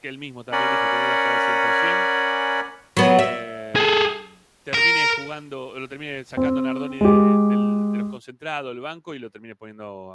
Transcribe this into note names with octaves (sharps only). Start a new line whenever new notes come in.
C#4 A#4 D5 F#5 G#5 B5
F#3 B3
E5
G#4 A4
A#4
C4
G#3 G4